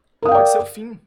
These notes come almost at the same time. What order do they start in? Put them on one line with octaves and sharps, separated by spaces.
A#4 D#6 F5 G5 D5